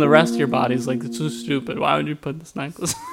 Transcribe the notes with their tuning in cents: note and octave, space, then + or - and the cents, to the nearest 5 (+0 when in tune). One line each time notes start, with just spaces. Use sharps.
A#3 +10 F4 +0